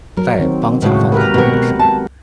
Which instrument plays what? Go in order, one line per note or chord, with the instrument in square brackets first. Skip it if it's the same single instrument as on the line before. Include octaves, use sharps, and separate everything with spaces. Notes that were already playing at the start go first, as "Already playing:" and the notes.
[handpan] F#3 [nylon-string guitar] A#4
[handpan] D#3 C4
[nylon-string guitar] A2 C#3 [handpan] G#3 F#4
[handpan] G4 A#4 B4
[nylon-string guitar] B2 A#4 [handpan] C4 G4 F#5
[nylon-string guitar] A5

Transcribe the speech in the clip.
在帮甲方考虑的时候，